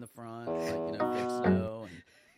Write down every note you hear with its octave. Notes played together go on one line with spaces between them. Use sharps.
E2
B2 D#4
F#2 G#3